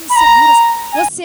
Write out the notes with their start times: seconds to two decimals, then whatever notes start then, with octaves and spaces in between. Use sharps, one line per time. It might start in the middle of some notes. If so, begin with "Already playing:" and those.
0.10 B5
0.16 A#5
0.93 G#5